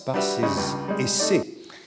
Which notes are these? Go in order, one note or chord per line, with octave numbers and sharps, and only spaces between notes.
G3 D4 F#4 G4 B4 E5
C#3 G3 G#3
C#2 G2
G3 G#3
A3 D#4 D5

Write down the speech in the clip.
par ces essais